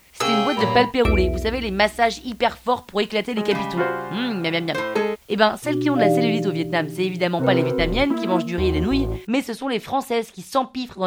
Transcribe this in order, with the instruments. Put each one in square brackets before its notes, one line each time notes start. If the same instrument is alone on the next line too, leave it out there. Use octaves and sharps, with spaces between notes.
[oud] C3 A#3 C#4 [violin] G#4 G5 [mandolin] E6
[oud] G2 A#2 F#3 [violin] A#3 [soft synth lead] B5
[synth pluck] B1 E2 E5 D7
[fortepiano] G#3
[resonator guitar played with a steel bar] C#3 G3
[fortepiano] F4 F#4 C5
[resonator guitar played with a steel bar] A2 C5
[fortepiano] G#3 [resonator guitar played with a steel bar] G#4 A4
[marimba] B2 D4 F#4
E3 D#4 G4 D5 F5
[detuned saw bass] C3 [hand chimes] C4 A#4 B4
[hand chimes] F#4
[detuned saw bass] D#1
[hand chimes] A#3 [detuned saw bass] E4
[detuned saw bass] D#2 [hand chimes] F#4
[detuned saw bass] A1